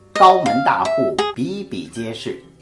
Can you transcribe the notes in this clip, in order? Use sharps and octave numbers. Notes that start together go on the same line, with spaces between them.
D#5
F5
E5
G#4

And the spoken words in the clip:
高门大户比比皆是，